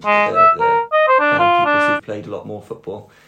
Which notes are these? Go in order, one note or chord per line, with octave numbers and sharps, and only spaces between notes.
G#3
E5
A#4
D#5
C5
D4
F4
D4